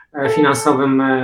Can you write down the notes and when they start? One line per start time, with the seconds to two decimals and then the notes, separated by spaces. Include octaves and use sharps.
0.25 A4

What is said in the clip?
finansowym